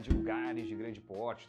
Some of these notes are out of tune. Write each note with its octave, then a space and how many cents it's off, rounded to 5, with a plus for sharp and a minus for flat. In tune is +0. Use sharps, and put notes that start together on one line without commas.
E4 +5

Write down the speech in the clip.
de lugares de grande porte,